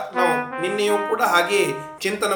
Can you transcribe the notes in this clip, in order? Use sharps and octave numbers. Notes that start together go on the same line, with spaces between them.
B3
C4
D#4
D#4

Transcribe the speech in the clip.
ನಾವು ನಿನ್ನೆಯೂ ಕೂಡ ಹಾಗೆ ಚಿಂತನೆ